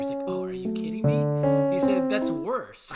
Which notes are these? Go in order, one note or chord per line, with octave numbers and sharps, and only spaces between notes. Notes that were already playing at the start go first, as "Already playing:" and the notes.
Already playing: C#4
F#3
A3
D3
C#4
C4
E4